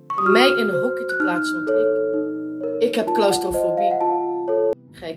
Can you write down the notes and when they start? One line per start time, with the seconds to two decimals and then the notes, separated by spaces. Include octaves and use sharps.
0.10 C#6
0.18 D#6
0.26 F#4 F6
0.73 C5
1.09 F#6
1.20 D#4 F6
1.67 A4 C#5
2.13 D#4
2.61 A#4 C#5
3.07 F4 A5
3.30 F#5
3.54 C5 D#5
3.77 F5
3.91 F#5
4.01 F4 A5
4.48 A4 C#5